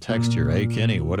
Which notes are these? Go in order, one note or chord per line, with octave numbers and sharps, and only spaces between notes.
A#2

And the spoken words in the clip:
text here. Hey, Kenny, what